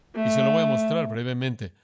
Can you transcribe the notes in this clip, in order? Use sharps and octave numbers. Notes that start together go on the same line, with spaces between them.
A3